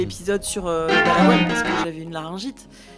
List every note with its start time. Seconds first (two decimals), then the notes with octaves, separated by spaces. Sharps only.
0.88 A3 F4 G4
1.05 A2
1.17 F#3 D4
1.29 F3 B3 D#4
1.49 A#3
1.65 G#2 B2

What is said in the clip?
l'épisode sur euh, Balavoine, parce que j'avais une laryngite.